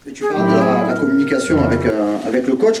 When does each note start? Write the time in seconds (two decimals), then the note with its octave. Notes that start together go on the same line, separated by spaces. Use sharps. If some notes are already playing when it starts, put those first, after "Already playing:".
0.21 G#4
0.32 A2 F#3 A3 C4 E4 G4
0.62 G#4
0.90 A#4
1.49 F2 C#3 E3